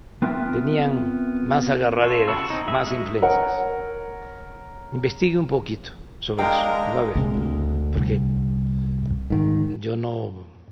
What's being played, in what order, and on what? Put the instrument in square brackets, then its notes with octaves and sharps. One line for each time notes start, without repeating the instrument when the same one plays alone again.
[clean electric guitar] B3 C4 F4 A#4 E5
[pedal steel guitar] F4 A4 C#5
C#3 E4 F#4 A5 E6
C4 D#4
G#4 E5 E6
G#3 F#4
[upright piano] A#4 C#5 F#5
[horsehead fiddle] G#3 A#4 [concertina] D4 D#5 [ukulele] F5 G5 A#5
[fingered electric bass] C#2 C3 G#3
D2
C2
G#2 D#3